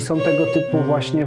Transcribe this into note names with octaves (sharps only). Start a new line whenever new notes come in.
C#5
C3